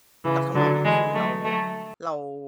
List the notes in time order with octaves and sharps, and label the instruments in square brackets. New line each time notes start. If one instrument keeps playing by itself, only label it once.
[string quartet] C#3 E3
D3 F#3
E3 G#3
F#3 A3
F#3 A3